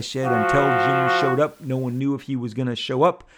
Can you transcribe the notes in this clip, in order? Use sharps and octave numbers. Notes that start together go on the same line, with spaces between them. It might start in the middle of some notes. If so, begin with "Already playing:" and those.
F3 F#4